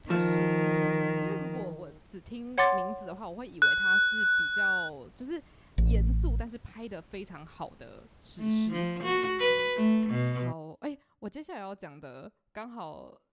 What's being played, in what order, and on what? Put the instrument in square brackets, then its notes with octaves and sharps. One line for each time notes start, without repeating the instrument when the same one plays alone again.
[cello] D#3 [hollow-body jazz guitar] F3
[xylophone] C#5 F#5 C6 D6 A6
[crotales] F#6
[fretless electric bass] A1
[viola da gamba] A3
F3
F#4
B4
A3
B2